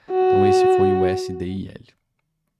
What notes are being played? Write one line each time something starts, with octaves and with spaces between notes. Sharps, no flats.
F#4